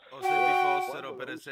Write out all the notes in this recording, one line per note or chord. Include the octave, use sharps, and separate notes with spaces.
F#4 G5